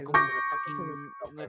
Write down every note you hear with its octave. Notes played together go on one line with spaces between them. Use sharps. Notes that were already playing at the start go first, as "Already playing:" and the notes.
C#6 D6 G6 A#6